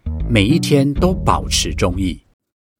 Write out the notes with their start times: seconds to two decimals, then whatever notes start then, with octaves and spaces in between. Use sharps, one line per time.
0.06 D#2
0.20 G#1
0.49 B2 F#3 D4
0.95 D1 G#1 D#2 G3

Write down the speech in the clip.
每一天都保持忠义。